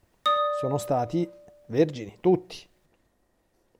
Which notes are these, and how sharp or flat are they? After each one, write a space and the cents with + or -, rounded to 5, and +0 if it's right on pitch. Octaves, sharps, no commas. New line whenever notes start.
D5 +0 D#6 +0